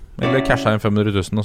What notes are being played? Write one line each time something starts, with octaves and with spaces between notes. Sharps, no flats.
C3 C#4 E4 F#4 C#5 D5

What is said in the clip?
Eller casha inn 500 000?